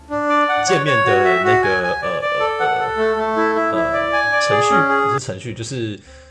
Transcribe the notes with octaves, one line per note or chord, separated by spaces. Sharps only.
D4
D5
F#5
C#5
C#5
F#4
E5
F#4
G#5
G#5
D5
D5
A4
F#5
A4
A3
A3
E4
E4
E4
D5
G#5
D5
G#4
C#4
G#4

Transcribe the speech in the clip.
见面的那个呃呃呃呃程序不是程序，就是